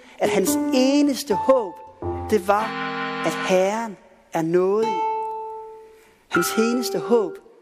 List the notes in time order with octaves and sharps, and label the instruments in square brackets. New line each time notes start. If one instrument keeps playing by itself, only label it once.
[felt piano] G#3
D4
A5
F2
[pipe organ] E3 G#3 C4 A#4 F#6
[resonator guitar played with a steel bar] A4
[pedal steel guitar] G4 G5 E6 F6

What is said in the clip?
at hans eneste håb, det var, at Herren er nådig. Hans eneste håb,